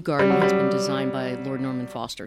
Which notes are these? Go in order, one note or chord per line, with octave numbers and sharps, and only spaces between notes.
G3
F#3
G3